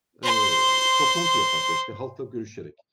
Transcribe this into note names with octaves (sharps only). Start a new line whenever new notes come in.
C5 C6